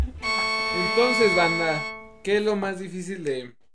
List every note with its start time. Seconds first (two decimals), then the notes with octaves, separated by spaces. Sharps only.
0.21 A3 C#6